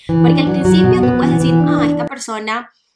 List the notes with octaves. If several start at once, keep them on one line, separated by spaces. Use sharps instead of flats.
E3
D4
F#3
F#3
B2
B3
E3
E3
D4
D4